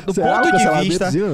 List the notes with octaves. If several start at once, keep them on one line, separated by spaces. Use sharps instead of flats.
F#5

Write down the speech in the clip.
Do Será ponto, de vista,